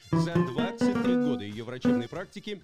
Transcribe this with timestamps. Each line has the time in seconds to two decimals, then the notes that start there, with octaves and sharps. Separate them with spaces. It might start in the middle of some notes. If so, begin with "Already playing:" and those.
0.13 E3
0.35 F3
0.58 A#3
0.81 B3
0.95 A#3
1.04 B3
1.85 B3